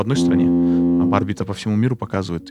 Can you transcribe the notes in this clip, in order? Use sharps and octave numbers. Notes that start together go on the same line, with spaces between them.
F2